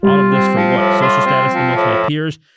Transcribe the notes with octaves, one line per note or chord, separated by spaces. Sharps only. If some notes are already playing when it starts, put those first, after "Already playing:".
G3 F4
C4
F3
A2
F4
C4
F3
A2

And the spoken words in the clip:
All of this for what? Social status amongst my peers